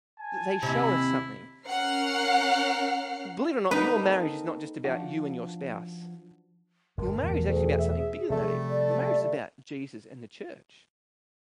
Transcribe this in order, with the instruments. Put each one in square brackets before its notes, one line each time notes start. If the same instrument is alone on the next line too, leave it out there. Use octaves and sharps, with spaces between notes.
[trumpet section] G#5 A5
[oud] D#2 C3 [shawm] E4
[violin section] C#4 A#4 F#5 F6 C7
[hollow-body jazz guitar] C4 C#4 F#4 [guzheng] D#4 B4
[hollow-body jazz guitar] A#3 C4 A4
F3 D4 F#4
[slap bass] G1 G2 D3 [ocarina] A#4
[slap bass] E2 B2 A3
[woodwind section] D2 [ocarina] G#4
[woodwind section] E5
[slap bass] C3 F3 [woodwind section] G3 A3
[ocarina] D5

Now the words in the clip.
They show us something. Believe it or not, your marriage is not just about you and your spouse. Your marriage is actually about something bigger than that, even. Your marriage is about Jesus and the church.